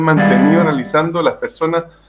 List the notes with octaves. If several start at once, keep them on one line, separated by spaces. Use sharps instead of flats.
G3 G#3 B3 E4 D5 F5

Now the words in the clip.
mantenido realizando las personas